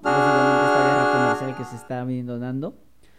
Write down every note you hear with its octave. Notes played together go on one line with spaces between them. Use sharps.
D4 F#4 G#4 F6